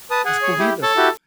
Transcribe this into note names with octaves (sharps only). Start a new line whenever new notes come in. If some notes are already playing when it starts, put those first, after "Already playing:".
B4 A5 D#6
G#4 F#5
C#5
E4 G4
A4 C#5
E4 F#4 G4